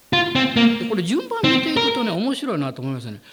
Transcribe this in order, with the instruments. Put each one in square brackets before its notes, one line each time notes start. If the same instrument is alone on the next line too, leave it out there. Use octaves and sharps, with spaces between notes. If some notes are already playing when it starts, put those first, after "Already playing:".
[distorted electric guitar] F4
C4
A#3
C4
A#4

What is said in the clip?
でこれ順番見ていくとね面白いなと思いますね。